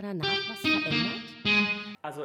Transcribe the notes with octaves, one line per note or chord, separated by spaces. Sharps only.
G4
D#4
A#3
G#3